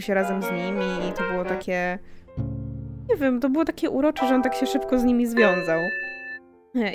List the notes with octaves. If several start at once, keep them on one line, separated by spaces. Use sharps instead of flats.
G#3 B4 F5
A#3 C#4 A#4
C#4 B4
F#2 D#3 E3 G#3 A#3 D4
A#4 C5
F#3 G3
C#2 A2 C#3
G4 B4 E5 G5
F#4 C#5 A6 E7